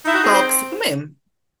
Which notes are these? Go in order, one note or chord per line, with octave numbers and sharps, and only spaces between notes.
D#4 E4
F#4
C4 G#4
C5